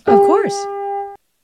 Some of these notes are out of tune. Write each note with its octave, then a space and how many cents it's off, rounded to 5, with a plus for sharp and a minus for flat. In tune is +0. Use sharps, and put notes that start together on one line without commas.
G4 +30